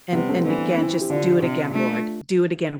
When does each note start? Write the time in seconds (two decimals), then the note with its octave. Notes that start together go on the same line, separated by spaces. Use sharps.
0.12 C3 G3 B3
0.29 A3 C4
0.45 E3 B3 D4
0.77 C4 E4
1.01 G4
1.09 D3 D4 F4
1.41 C3 D4 F4
1.73 A3 D4 F4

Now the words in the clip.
And and again, just do it again, Lord. Do it again.